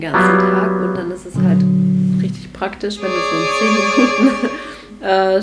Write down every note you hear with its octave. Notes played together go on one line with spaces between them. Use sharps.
F#3 G3 B3 E4 F4
A#2 D3 F#3
G#4 C#5 D5